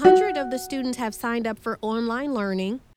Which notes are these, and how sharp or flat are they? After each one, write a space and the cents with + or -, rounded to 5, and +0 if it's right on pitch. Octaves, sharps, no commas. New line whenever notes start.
F#4 +10